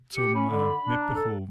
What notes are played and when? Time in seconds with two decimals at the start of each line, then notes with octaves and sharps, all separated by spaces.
0.15 G4 C#7
0.34 C#4 B5
0.50 D3
0.84 D4
1.00 A#5
1.16 A4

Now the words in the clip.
zum äh, mitbekommen,